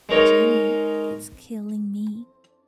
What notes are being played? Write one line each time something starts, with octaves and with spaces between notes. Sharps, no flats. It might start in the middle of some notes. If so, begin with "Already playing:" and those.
G#3 D#4 A#4 C#5